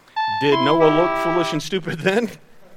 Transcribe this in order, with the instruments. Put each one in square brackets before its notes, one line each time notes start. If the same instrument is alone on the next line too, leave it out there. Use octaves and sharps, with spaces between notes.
[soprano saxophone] A5
[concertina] E4 [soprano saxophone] C6
[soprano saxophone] E4 [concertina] G4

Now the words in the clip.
Did Noah look foolish and stupid then?